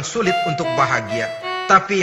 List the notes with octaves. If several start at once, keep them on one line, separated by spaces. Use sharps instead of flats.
F5
E4
E5
F#4